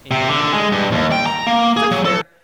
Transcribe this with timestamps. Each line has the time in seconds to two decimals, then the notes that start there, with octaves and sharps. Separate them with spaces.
0.11 C3
0.29 D3
0.54 G#3
0.72 G2
0.92 D#2
1.12 G5
1.26 A#5
1.47 A#3
1.77 G#4
1.92 F#3
2.05 A4